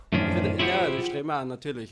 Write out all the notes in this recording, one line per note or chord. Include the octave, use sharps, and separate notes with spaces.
F#2 A2 D#3 F3 C#4 D4
E4 F4 G4 G#4 C5 F#5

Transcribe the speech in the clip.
Wow. Ja, das streben wir an, natürlich.